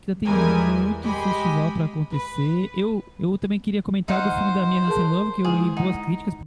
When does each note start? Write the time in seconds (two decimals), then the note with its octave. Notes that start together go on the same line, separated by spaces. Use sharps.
0.25 E2 E3 G3 G#3 A#4 G#5
1.02 G#3 G4 D#5 G#5 B5
2.11 B4
4.08 G3 D#4 C5 D#5 F5 F#5
4.87 G#4 A#4 A5
5.44 D3 G#3 E4 G#4
5.77 D#4 F#5